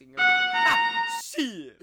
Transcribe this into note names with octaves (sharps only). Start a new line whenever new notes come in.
F#5
A#5